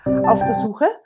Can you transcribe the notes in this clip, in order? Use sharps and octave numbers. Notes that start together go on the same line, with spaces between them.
C3 G3 C4 D5
A5
C3 G3 C4 G5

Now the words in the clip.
auf der Suche